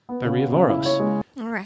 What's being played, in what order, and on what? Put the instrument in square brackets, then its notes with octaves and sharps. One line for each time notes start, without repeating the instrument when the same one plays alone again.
[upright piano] B3
C#3
F#4
C#3
E4
C#5
G#3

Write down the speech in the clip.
by Ria Voros. All right.